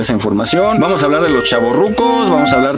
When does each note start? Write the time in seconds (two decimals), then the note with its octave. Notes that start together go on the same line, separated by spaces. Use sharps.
0.47 F5
0.78 G4
1.21 A#4
1.50 B4
1.97 C4
2.37 F5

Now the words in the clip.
esa información. Vamos a hablar de los chavorrucos, vamos a hablar